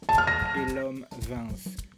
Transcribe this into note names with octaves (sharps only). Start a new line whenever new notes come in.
A5
F6
A#6